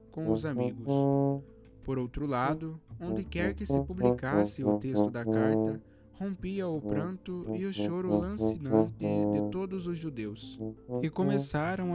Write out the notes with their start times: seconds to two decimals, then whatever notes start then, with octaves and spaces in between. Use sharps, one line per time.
0.25 A2
0.56 B2
0.87 C#3
2.44 D#3
3.07 A2
3.38 G#2
3.70 C#3
4.01 B2
4.32 G#2
4.64 G#2
4.94 G#2
5.26 A2
6.83 G#2
7.45 A2
7.77 G#2
8.08 G#2
8.39 A2
8.71 A2
9.02 G#2
10.59 A2
10.89 B2
11.21 C#3